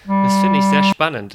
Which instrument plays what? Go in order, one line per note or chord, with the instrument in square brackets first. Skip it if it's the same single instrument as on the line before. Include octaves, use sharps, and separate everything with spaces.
[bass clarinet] G3